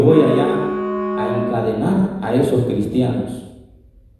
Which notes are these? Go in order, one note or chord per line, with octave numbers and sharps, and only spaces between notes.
G#3 F#4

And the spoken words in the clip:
voy allá a encadenar a esos cristianos